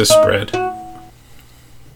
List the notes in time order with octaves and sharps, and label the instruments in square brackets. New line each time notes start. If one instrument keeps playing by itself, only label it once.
[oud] D#4
F#4